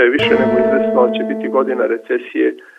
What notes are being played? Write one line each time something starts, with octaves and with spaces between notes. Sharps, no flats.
A3 A#3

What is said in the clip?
je više nego izvesno da će biti godina recesije